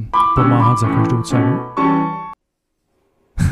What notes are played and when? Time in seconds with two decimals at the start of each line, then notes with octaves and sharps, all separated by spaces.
0.14 B5 D6
0.37 D3 G3 C#4 C#6 E6
0.60 B5 D6
0.84 A2 E3 A3 C#4
1.30 B2 A3 C#4
1.77 E3 G3 C#4 A5 C#6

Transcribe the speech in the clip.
pomáhat za každou cenu?